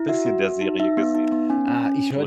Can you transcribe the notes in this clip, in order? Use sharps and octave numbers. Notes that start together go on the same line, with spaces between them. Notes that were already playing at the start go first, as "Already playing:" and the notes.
Already playing: E4
F#4 E5
F#4
F#4
D#4
D#4 E5
B3
D#4
B3
C#4 G#5
C#4
C#4